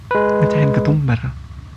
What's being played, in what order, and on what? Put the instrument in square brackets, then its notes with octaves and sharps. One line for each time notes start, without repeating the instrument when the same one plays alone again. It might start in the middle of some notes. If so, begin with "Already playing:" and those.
[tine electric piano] G#3 B4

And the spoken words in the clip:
mecahin ketumbar.